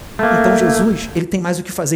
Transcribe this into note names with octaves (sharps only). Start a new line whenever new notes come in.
A3 A#3